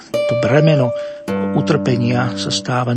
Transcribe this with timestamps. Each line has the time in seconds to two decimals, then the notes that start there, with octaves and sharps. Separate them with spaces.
0.14 D5
1.28 G2